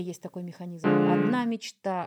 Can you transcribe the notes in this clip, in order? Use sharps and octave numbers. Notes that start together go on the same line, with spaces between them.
D3 F3 G#3